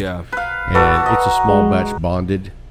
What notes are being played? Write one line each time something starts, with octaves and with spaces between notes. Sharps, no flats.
B4 F5
F#4 A4 B4 D5
D#5 A#5
G#3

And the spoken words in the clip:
Yeah. And it's a small batch bonded.